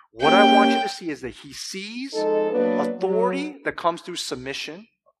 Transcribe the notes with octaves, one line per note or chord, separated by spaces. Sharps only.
A#3 C#4 G4 G5
F2 G#3 D#4 A4
F#3 A#3 B3 D4 B4
F#3